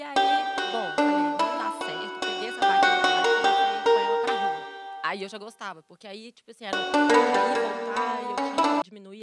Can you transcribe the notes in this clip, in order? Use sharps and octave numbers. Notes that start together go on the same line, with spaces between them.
G4
F#4
D4
E4
F#4
F#4
G4
F#4
F#4
A#4
G4
A#4
G4
F#4
D4
A#3
B3
G3
A#3
B3
C#4
E4
D4